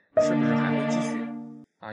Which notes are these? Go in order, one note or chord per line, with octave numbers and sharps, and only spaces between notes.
D3 A#3 D4 D#5